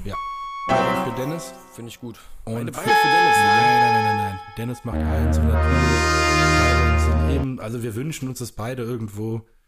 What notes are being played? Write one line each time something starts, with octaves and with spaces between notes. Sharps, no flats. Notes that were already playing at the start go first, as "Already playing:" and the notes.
C#6
C2 F#3 C4 E5 G5
A4 G#5
D#2
D#4 F4